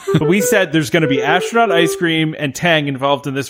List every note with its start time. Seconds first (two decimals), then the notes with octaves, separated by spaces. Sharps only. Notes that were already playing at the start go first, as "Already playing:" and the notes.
0.08 G4
0.24 A4
0.39 B4
1.03 B4
1.15 A4
1.27 G4
1.39 A4
1.65 G4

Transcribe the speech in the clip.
but we said there's going to be astronaut ice cream and Tang involved in this